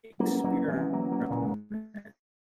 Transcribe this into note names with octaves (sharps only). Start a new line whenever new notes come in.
F#3 A#3 C#4 E4 B4 F#5
F#3 A#3
E3 G#3
F#3 A#3
F#3 A#3
A#2 C#3